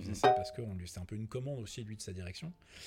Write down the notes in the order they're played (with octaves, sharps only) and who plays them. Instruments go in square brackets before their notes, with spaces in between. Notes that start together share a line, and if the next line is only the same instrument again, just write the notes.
[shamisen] G4 D#5 F#5